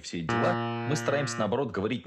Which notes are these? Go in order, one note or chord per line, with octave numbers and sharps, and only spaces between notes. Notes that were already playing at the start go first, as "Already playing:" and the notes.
A#2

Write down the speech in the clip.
все эти дела. Мы стараемся, наоборот, говорить